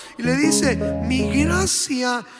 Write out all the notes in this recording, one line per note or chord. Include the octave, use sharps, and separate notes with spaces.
E2
C#3 G#3
E2
C#3 G#3
E2
C#3 G#3
E2